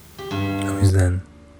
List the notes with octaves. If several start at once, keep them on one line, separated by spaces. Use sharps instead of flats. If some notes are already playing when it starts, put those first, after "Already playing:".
G4
G2